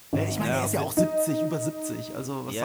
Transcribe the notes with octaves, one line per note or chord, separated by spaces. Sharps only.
G#1
D#4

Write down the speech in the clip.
Äh, Ich meine, Ja, er ist ja auch 70, über 70. Also was Ja.